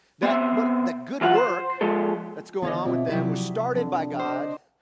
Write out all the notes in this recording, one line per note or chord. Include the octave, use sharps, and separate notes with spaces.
B3 C4 C5 E5
E3 F4 F5 F#5
C5
F3 G#3 A4
D3 E3 B3 G#4 C#5 D#5 F#5
B2 C4 F4 D5 E5
C3 F3 F#3 C4 E4 G4
F2 D3
D4 C5 D5 D#5